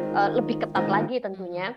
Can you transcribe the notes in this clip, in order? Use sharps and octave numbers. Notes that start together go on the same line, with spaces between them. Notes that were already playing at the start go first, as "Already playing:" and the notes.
Already playing: D#3 G#3 C4 F4
D#3 G#3 C4 F4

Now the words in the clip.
uh, lebih ketat lagi tentunya.